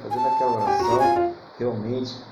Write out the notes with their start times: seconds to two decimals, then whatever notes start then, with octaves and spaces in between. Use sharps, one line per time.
0.11 G#5
0.17 A5
0.59 A5
0.66 G4 G#5
0.79 F#4
0.83 A#5
0.91 F#4
0.99 F4 G#5
1.16 F4